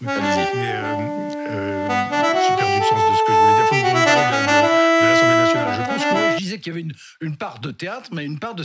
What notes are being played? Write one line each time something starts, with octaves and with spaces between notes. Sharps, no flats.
C#4
D4
G4
G4
F#4
D4
D4
B3
D4
E4
F#4
G4
A4
A4
A4
A4
G4
F#4
E4
D4
B3
C#4
D4
E4
D4
B3
B3
C#4
D4
E4